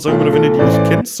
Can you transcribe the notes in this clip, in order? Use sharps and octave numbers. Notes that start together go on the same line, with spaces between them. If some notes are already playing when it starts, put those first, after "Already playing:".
B1 B2 A3 F4
A4
A1 A2 E3 D5
C5
D5